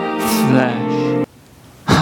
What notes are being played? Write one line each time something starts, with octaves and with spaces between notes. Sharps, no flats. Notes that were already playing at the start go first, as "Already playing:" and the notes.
Already playing: F3 A#3 D#4 G4 A#4
A3
C3 F3 A3 A#3 D4 A4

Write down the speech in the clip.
flesh.